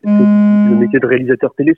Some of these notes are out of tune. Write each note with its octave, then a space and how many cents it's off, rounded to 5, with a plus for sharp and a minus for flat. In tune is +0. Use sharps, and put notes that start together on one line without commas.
G#3 +0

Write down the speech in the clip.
le métier de réalisateur télé.